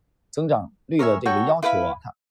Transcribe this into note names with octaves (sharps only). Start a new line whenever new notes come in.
A#4 C#5 E5 G#5
F#4 A4 C#5 G5
E4 B4 F5 B5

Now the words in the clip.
增长率的这个要求啊，他。